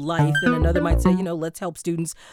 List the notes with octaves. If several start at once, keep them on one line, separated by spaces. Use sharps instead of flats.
D3
G6
B3
D2
D4
A#1
F#3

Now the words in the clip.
life. And another might say, you know, let's help students